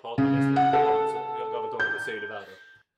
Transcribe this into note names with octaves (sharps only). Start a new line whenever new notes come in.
C#3
F#5
A4
G6